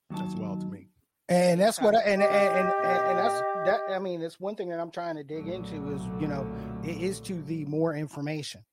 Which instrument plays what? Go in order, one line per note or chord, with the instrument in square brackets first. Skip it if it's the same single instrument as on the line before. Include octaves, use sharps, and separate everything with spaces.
[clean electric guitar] D#2 F#3 D#4 A5
[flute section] G4 D#5 G6
[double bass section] B1 F2 A#2 D3 F#3 A3